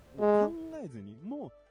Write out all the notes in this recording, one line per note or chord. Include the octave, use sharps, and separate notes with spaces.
G#3